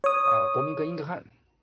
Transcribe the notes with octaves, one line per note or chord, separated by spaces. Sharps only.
C#5 D#6